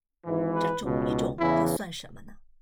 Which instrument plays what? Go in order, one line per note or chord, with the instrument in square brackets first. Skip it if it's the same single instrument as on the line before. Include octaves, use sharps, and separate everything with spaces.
[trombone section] G#1 G#2 E3
B4
C#2 B2
E2 C#3 E3 E4